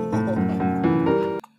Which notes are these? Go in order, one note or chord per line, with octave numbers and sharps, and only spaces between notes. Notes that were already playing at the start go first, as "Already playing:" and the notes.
Already playing: F3 A3
A2
F#2
F#2
E3
G3 A#4